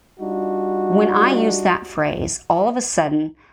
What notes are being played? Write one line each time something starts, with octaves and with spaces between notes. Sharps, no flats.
G3 D4 D#4 F4 F#4